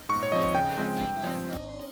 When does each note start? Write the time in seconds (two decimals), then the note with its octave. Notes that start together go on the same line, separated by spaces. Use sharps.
0.09 G#2 C#6
0.23 C#5
0.32 F3 C4 D#5
0.55 C#3 G5
0.78 F3 G#3 C4
1.00 G2
1.23 F3 C4